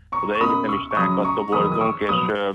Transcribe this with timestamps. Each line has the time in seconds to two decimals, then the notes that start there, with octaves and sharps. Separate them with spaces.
0.12 A#5 C#6
0.35 C#6
0.41 B2 A#3 C#4 B5 D#6
0.69 C#6 E6
0.91 C#6
0.97 F#2 C#3 F#3 C#4 B5 D#6
1.25 A#5 C#6
1.52 E2 D#3 F#3 B5 D#6
1.72 D#6
1.81 C#6 E6
2.09 A#2 F#3 B3 B5 D#6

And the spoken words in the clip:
Az egyetemistákat toborzunk, és